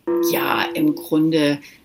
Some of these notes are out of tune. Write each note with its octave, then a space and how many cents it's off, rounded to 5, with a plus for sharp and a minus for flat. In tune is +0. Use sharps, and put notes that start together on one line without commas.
F4 -35 B4 +0